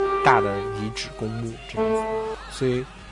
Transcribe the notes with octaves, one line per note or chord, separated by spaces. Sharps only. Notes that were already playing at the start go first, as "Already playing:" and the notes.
Already playing: G4
A3